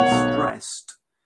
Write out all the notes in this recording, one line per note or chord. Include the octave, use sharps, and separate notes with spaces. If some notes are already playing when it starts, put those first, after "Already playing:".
Already playing: B1 B2 C#5 F#5
B1